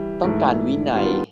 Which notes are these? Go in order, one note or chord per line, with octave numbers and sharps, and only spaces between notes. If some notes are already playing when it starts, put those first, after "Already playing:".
Already playing: E3 G3
G#2 E3 A3
D#3 G3 B3 D4 F4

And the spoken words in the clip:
ต้องการวินัย